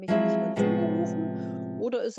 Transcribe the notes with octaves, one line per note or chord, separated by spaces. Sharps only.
F3 F#3 G#3 C4 E4
A2 C3 F3 G#3 B3 C#4